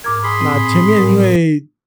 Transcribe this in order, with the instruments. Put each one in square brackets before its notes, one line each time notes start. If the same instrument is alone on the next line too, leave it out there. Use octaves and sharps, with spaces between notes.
[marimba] G#2 D6 G#6 [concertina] A#4
[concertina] G#4 B5 C6
[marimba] A2 C4
A2 F#3 A#4